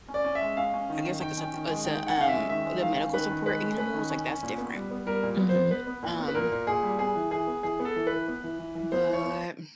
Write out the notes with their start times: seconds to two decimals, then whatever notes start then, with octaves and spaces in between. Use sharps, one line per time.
0.09 C#4
0.14 D5
0.25 C#4
0.35 E5
0.41 G#3
0.57 C#4 F5
0.74 C#4
0.89 D#3
1.05 D#3
1.21 D#3 G5
1.37 C#4
1.54 D#3
1.69 G#3
1.85 D#3 G5
2.02 D#3 F#5
2.17 C#4 F5
2.28 E5
2.33 G#3
2.49 D#3 E5
2.65 G#3
2.81 D#3 F5
2.97 C#4
3.13 D#3 B4
3.30 D#3
3.46 G#3 B4
3.62 C#4
3.78 C#4 B4
3.94 D#3
4.10 C#4
4.26 C#4
4.43 A#2
4.58 B3
4.74 G3
4.91 B3
5.07 G3 A#4
5.23 A#2
5.38 B3
5.49 C5
5.55 B3
5.70 B3 B4
5.87 B3
6.03 A#2
6.19 B3
6.28 B4
6.35 A#2 A#4
6.52 A#2
6.67 A#2 G#4
6.83 G3
6.99 B3 G#4
7.15 E3
7.31 E3 G#4
7.47 B3
7.63 E3 G#4
7.80 B3
7.85 A4
7.96 E3
8.07 E3 B4
8.28 B3
8.44 E3
8.59 E3
8.75 E3
8.92 B3 C5
9.08 E3 C#5
9.24 B3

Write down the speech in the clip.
I guess like a, it's a um the medical support animals like that's different. hmm Um, but